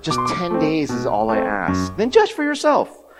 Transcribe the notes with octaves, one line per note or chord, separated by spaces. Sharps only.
B2 D6
C6
D6
A3 C4
B2
A3 C4
F#2